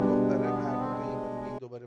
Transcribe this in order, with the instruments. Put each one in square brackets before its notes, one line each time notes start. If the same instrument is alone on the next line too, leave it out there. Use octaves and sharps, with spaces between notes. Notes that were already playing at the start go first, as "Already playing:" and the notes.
Already playing: [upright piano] B2 G3 D4 G4 B4 [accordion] G#3
[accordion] B3
G#3
B3
C4
G#3
G#3